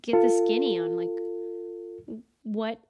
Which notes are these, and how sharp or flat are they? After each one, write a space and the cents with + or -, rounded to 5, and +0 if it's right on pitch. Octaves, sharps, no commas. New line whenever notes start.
F4 +0 A4 +30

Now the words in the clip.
get the skinny on like what